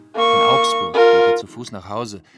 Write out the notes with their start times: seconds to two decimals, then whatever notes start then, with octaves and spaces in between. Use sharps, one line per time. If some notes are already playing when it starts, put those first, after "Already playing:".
0.15 A#3 C#6
0.94 F4 A#4